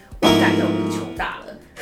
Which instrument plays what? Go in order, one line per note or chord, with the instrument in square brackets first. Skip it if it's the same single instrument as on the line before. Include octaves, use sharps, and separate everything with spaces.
[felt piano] G#2 F3 A3 [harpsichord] B3 E4 A#4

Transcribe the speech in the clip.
哇干，那我不是糗大了？